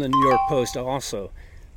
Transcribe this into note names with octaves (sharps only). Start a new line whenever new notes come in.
C6
C#6
G5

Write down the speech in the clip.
the New York Post also,